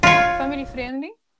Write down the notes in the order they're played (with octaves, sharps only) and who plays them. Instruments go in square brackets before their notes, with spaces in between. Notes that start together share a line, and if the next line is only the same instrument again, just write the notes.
[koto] F4 C#5